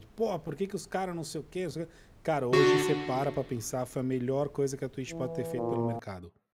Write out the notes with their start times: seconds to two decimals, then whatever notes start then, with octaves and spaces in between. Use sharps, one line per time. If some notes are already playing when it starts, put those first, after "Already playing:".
2.53 D3 F#4
5.09 E3
5.56 A#2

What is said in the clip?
De, Pô, por que, que os caras não sei o quê? Cara, hoje você para pra pensar, foi a melhor coisa que a Twitch pode ter feito pelo mercado.